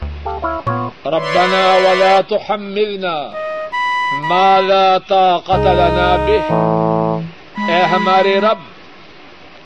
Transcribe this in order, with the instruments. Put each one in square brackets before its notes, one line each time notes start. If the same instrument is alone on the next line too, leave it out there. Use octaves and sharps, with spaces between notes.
[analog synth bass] D2
[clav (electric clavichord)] G4 A4 F5
E4 C#5 F5
[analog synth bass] A#2 [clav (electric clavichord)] B3 F4 C#5
[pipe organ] B4 C#5 D5 E5 C6
[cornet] D#5
B5
B5
[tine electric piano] C2 G#4 [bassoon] D#4
[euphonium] A2 [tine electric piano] E3
[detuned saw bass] G#3 [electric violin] B5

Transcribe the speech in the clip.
ربنا ولا تحملنا ما لا طاقت لنا به. اے ہمارے رب،